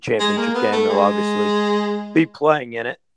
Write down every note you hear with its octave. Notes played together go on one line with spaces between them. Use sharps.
G#3
A#3
B3
A3
G#3